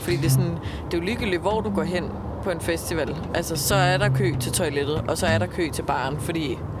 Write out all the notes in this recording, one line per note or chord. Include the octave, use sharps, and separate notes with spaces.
C#3
C3
D#3
F#3
G3
F#3
F3
D#3
D3
C#3
C3
B2
A#2
G2
G#2